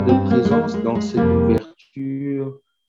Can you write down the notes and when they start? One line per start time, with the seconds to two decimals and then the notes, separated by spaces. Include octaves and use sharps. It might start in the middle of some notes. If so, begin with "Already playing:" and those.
Already playing: G2 G3
0.09 C4
0.31 A#3
0.45 G#3
0.51 A#3
0.74 G#3
0.95 G#3
1.16 F2 C3 G3 A#3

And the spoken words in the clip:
de présence dans cette ouverture